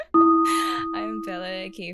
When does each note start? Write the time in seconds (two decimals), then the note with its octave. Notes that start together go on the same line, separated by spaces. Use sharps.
0.14 E4 D#6